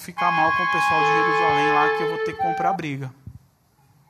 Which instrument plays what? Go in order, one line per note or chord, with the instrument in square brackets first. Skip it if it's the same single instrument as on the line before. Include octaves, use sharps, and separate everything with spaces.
[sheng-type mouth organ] G#5 C6 C#6
[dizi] A4
G5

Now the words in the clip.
ficar mal com o pessoal de Jerusalém lá que eu vou ter que comprar briga.